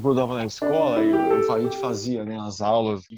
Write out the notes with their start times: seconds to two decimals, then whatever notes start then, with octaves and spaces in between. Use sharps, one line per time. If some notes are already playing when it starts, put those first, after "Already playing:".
0.62 D4
0.96 E4
1.13 G4
1.31 A4
1.64 G4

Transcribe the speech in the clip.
Quando eu estava na escola, eu, eu, a gente fazia né, as aulas